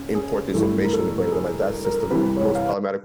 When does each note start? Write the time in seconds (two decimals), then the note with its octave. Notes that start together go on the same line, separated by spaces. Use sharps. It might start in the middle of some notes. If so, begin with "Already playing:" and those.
Already playing: C#3
0.15 G#4
0.54 G2 E3 A3 A4
0.84 A#4
0.93 A4
1.32 G#4
1.59 A4
1.85 A#4
2.11 C3 E3 G3 B4
2.37 C#5
2.55 F5